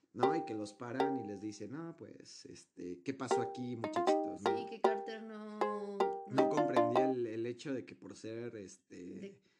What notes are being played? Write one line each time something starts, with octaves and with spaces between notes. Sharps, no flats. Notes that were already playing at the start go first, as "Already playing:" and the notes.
G4 A#4
G4 A#4
G4 A#4
D#4
F4
D#4 G4
G4 A#4
G4 A#4
G#4 C5
G4 A#4
D#4 G4
D4 F4
D4 F4
D#4 G4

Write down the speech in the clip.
¿No? Y que los paran y les dicen, no, pues, este, ¿qué pasó aquí, muchachitos? Sí, que Carter no... No, comprendía el, hecho de que por ser, este...